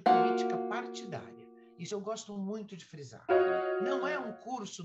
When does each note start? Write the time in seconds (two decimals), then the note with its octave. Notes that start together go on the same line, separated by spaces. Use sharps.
0.06 A#3 F4 F#4 F#5
3.29 F4 F#4 C#5 D#5